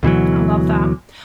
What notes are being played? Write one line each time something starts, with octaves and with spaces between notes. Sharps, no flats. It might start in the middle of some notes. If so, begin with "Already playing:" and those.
D2 B2 E3 F#3